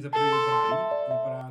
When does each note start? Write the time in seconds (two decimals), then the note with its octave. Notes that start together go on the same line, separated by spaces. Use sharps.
0.13 A4 A5
0.32 C6
0.52 C6
0.71 E5
0.91 D5
1.11 E5